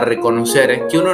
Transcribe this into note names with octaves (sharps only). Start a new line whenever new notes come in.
F4
A#3
G#4
A#4
C#5
B5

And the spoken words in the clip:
reconocer que uno